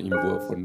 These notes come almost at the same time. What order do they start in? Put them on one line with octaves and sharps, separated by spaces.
C5 G#4 D4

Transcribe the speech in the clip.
ihm, wo er von